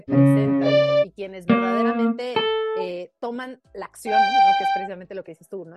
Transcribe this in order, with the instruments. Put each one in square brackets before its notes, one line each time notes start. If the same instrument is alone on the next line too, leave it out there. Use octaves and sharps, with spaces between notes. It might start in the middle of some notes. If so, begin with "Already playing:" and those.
[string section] C#3
D5
[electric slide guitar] A#3
A4
[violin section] G5